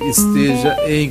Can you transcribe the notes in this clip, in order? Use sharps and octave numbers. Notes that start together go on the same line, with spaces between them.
A#4
G#3
B3
G5
D5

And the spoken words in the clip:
esteja em